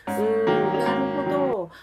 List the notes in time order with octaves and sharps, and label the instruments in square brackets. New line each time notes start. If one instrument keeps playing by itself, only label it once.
[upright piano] G#2 C#4
D#3 F#3 A#3
C#4
G#2 A#3
D#3 F#3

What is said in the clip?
うん、なるほど。